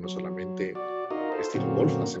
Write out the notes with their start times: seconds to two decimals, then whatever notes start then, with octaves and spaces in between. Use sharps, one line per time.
0.04 F#3
0.75 F#4 D5
1.11 D#4 F4 F#4 A#4 D#5
1.32 A4 C5
1.54 F#2 A#2 D3 A#3 C4 F#4